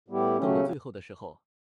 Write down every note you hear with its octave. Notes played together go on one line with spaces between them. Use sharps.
A2 G3 B3 E4 G4
C#3 F#3 A3 C#4